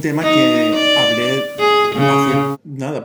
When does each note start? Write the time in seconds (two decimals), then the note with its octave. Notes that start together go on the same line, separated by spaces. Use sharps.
0.22 D#4
0.74 D5
1.60 G#4
1.96 C#3